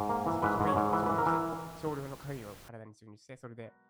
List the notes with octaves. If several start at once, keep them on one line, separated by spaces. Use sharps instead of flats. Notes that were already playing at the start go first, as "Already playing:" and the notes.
Already playing: G#2
A#3
E3
G#2 B4
G#2
C#5
G#2
E3 B4
E3 B4
A#4
E3